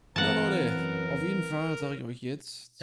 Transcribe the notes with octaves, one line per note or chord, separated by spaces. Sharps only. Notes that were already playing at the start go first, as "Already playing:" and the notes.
E3 A#3 C4 A#4 F#5 A5